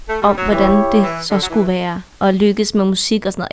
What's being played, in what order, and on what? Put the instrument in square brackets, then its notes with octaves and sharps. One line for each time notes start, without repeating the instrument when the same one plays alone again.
[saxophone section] A3
G3
F#3
[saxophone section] E3 [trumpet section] E4 G4 C#5
[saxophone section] E3
D3
F#3
E3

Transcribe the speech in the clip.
om, hvordan det så skulle være. Og lykkes med musik og sådan noget.